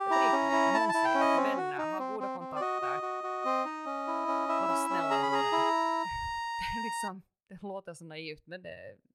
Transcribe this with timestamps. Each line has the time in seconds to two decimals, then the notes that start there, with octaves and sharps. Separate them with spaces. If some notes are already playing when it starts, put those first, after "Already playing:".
Already playing: G4
0.11 E4 A#5
0.33 C#4
0.52 E4
0.74 E4 A5
0.89 A5
0.94 E4
1.05 G5
1.15 C#4
1.21 D#5
1.37 C4
1.57 F#4
1.78 D#4
1.99 C4
2.20 C4
2.40 C4
2.56 D5
2.61 F#4 D#5
2.82 F#4
3.03 F#4
3.24 F#4
3.45 C4
3.65 D#4
3.86 C#4
4.07 E4
4.28 C#4
4.48 E4 E5
4.69 C#4
4.90 C#4
5.10 G#4 A#5
5.23 B5
5.32 G#4 A#5
5.52 E4